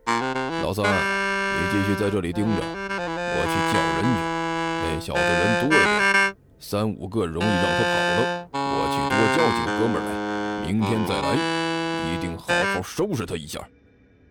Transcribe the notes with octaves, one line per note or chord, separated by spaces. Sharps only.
A#2
C3
C3
E3
G#3
G3
F3
E3
E3
G3
G3
F3
E3
F3
E3
E3
E3
F3
G3
G#3
G3
G3
F3
C#3
C3
A#2
G#2
G2
F2
G2
C#3
E3
F3
G3